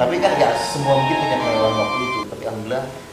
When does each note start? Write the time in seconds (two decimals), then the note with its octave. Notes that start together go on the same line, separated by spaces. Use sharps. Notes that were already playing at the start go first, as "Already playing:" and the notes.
Already playing: A#3 C#4 F4 A4
0.20 G#5 A#5
0.80 A3 C4 D#4 G4 G#5 A#5
1.40 C6 D6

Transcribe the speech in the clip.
tapi kan nggak semua mungkin punya kemewahan waktu itu tapi alhamdulillah